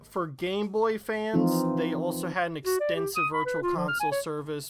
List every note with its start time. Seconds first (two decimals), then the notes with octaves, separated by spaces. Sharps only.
1.34 E3 F3 C4 D#4 F4
2.66 F#4
2.80 D5
2.95 G4
3.16 D#6
3.33 B5
3.46 B4
3.62 F4
3.76 F3
3.88 F6
4.00 G#5
4.11 C#5